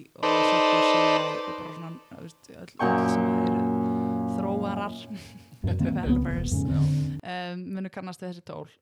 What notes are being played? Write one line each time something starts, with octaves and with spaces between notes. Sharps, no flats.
D#4 A4 B4 C5 D5
F#2 A#2 G5 C#6
F#2 A#2
D#3 A#3 C4
C#2 A3 B3
E1
F2 G#2 C#3
D3 C4